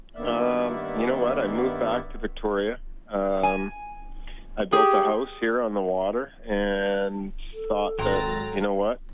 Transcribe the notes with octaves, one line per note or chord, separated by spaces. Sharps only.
G2 D#3 A#3 B3 D5 E5
G#5
G4 G#4
A4
G#1 F#3 G5 A#5 C6 A6 A#6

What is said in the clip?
Um, you know what? I moved back to Victoria. Um, I built a house here on the water and thought that, you know what?